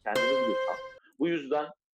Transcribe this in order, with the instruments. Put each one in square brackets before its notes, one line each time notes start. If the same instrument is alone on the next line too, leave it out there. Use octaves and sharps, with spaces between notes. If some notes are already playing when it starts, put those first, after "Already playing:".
[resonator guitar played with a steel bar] C5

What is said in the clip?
kendini yırtan, bu yüzden